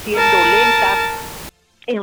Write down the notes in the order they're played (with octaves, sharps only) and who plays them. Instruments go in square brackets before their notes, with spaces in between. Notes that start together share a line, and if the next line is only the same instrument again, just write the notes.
[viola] A#4 A5